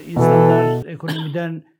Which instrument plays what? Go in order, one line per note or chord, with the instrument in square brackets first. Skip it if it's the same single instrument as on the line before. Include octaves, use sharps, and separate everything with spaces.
[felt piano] B2 [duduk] E3 [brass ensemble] E4 A4